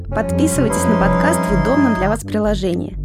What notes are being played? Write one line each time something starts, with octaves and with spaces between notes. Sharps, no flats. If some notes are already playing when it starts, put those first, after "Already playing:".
F3 G3 C#4
D#4 E4 B4 C6